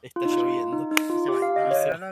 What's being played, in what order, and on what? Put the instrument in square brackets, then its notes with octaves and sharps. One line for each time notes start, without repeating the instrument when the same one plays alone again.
[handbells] F4
D#4
F4
D#4
D#4
F4
G4
F5
D#5
C#5